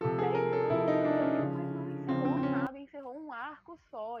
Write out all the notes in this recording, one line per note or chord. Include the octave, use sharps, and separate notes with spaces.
C3 F3 A4
G#4
A#4
A4
C3 F3 E4
D#4
D4
C#4
C#3 F3
C#3 F3 C4
C4
C4
C#4